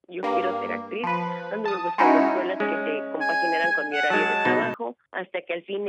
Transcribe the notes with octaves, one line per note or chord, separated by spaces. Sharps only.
G2 A#3
F3 B4
A5 D#6
G#3 C#4 D#4 E4 F#4
G#3 C#4
G#5
F#5
F#3 G#3 A5
B2 D#4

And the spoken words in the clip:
Yo quiero ser actriz. Anduve buscando escuelas que se compaginaran con mi horario de trabajo hasta que al fin